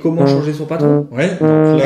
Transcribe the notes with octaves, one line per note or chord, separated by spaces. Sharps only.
C#3
D3
D#3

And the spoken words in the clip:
comment changer son patron. Ouais, donc là.